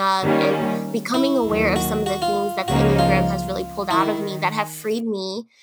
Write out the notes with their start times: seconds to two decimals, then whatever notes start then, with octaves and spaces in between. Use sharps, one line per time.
0.22 D#3 G3 A#3 C#4
1.14 E4
1.45 D#2 D#3 F#3
1.76 F#4
2.06 F#4
2.22 F4
2.68 C#2 C#3 F3 A#3 D#4 F#4
2.99 F4
3.90 D#3 E4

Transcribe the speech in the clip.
up and becoming aware of some of the things that the Enneagram has really pulled out of me that have freed me